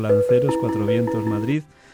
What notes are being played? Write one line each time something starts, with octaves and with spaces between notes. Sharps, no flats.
B4
B4
E4
E4
B4
E4
E4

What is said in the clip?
Lanceros, Cuatro Vientos, Madrid,